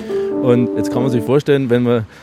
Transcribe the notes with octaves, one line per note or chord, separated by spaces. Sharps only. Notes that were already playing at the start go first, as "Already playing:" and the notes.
Already playing: A3
G4
D4
G4
D4
A3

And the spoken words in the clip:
Und jetzt kann man sich vorstellen, wenn man